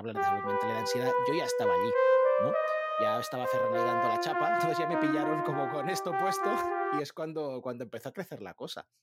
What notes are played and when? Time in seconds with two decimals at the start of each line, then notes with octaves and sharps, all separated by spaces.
0.16 G4
0.46 B4
1.05 B4
1.64 B4
1.94 C5
2.24 D5
2.54 D#5
3.43 C5
3.73 F4
4.33 F4
4.92 D#4
5.22 F4
5.52 G4
5.82 G4
6.11 G4
6.41 F4
6.71 G4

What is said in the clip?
hablar de salud mental y de ansiedad, yo ya estaba allí, ¿no? Ya estaba Ferran ahí dando la chapa, entonces ya me pillaron como con esto puesto y es cuando, cuando empezó a crecer la cosa.